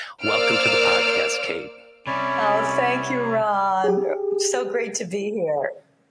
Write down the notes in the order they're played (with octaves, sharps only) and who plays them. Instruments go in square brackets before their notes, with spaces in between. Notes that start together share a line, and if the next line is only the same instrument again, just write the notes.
[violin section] A#3 C5 D5 E6 F6 D7
[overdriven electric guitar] C3 G3 [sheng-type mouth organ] C#4 D5 [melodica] C#5 [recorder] B5
[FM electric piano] G4 G#4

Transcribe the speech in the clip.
Welcome to the podcast, Kate. Oh, thank you, Ron. So great to be here.